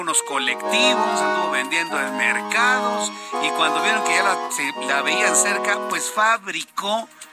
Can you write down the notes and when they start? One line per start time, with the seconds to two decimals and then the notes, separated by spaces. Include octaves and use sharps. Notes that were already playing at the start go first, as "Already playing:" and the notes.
0.12 A#4
0.29 G#4
0.47 G#3 D#4 F#4 A#4
0.65 C#5
0.83 D#5
0.95 D#5
1.07 F5
1.19 F#5
1.37 A#5
1.55 A#5
1.73 A#5
1.90 G#3 D#4 G#4 F#5
2.01 G#5
2.13 A#5
2.26 B5
2.44 C#6
2.61 C#6
3.32 B3 F4 G#4 C#6
3.68 D#6
3.77 F6
3.86 D#6
4.04 C#6
4.39 B5
4.52 B5
4.64 A#5
4.75 G#3 B3 F#4
5.11 F#5
5.23 D#5
5.35 C#5
5.46 B4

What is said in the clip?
unos colectivos, anduvo vendiendo en mercados y cuando vieron que ya la, la veían cerca, pues fabricó,